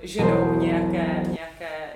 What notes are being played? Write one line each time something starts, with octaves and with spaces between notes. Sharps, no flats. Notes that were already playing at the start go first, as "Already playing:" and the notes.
E1 B1 C5